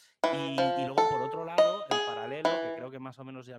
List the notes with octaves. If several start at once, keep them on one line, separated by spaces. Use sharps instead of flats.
E3
F3
A4
D#5
G#4
E3